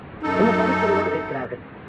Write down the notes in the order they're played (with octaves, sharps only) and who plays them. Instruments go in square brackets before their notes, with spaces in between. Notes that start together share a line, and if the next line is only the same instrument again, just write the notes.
[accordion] F#2 D#4 A4